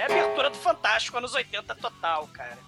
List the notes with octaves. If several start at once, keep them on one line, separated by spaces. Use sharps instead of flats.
G#4 C#5 E5 G5 A5 A#5